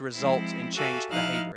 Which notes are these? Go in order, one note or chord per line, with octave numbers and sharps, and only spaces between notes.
F3 G#3 C4 E4
F#4 G4 A4 E5 F5 G#5
F3 D#4 E4 F5 F6 F#6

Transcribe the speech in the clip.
results in changed behavior.